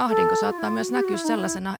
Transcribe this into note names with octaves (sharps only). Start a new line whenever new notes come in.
A4
F4
E4
F4
F#4
G4
F#4
E4
D#4
E4